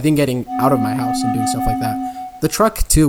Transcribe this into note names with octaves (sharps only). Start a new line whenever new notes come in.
C4 F#5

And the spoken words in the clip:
think getting out of my house and doing stuff like that. The truck too